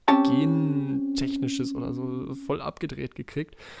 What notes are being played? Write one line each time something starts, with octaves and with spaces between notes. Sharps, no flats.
C4 C#4 G4 A5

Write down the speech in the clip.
Gentechnisches oder so voll abgedreht gekriegt.